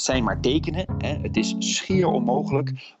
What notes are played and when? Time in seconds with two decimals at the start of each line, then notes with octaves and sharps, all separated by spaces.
0.13 F1 E2 C#3
0.89 E2 G#2 C#3
1.37 F#3 A3 C#4
1.90 G2 D3
2.04 E3 G#3
2.52 C3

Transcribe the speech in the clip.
zijn maar tekenen. Hè, het is schier onmogelijk,